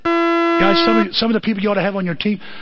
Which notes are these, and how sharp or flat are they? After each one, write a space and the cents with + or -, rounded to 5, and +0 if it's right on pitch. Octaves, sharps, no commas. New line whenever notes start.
E4 +40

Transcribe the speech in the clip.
Guys, some of, some of the people you ought to have on your team,